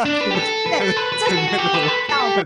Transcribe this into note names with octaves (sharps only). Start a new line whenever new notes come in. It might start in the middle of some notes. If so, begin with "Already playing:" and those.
D4
B4
G4
A4
B4
A4
B4
B4
A4
F#4
F#4
G4
B4
A4
B4
A4
G4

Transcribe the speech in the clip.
对， 这是最最重重要的。